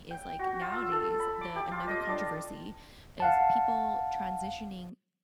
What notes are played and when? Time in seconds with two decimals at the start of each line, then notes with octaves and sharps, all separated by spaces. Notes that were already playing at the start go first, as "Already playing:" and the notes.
0.11 G5
0.39 F#4
0.61 F4
0.76 E6
0.92 A4
1.20 B5
1.41 D6
1.56 G4
1.71 F4
1.88 D#5
2.08 D4
3.20 F5 F#5 A5